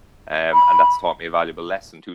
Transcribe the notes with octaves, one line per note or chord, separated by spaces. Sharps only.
B5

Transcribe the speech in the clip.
um, and that's taught me a valuable lesson too.